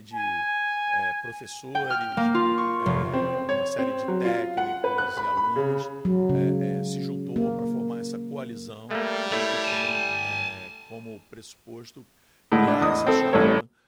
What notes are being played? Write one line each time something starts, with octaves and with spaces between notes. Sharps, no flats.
G#5
G5
F6
A#3
F4
C#6
F1
C4
C#5
C4
F#3
F4
F#5
B4
F#6
B5
B5
C#3
F#3
C#3
A#3
G3 A3 A#3
A3 E4 C#5
G#5 A5
A2 D3 G#3
D4
E2 D#5 D#6
C4 A4
A1 G2 A4 C#5